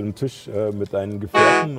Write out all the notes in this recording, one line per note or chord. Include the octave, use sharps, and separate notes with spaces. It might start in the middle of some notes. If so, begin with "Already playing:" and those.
E3 G#3 F#4